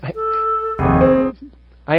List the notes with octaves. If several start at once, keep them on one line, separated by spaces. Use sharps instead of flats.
A4
F1 D#2 G#4
C4